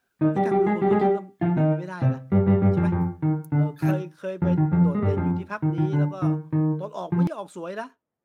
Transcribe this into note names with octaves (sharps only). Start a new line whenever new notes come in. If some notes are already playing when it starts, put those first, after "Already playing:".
D#3 D#4
G3 G4
G3 G4
G#3 G#4
G3 G4
G#3 G#4
G3 G4
F3 F4
D#3 D#4
C3 C4
G2 G3
G2 G3
G2 G3
F2 F3
F2 F3
D#3
D3
D#3
F2 F3
D#3
F2 F3
G#3
G2 G3
F2 F3
D#3
D#3
D3
D#3
D#3
F3